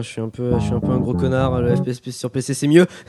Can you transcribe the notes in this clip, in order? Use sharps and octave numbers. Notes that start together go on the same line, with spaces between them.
D#2 G#2
D2 G2
F2
G#1 E2
C#3 F#3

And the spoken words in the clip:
Je suis un peu, je suis un peu un gros connard. Le FPS sur PC, c'est mieux.